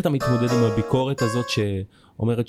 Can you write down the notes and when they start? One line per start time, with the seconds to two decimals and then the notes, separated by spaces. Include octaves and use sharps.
0.21 A3 D5 E5 D#6
0.47 A#3 C#4 E4 D#5 E5
1.18 C5 C#5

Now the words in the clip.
אתה מתמודד עם הביקורת הזאת שאומרת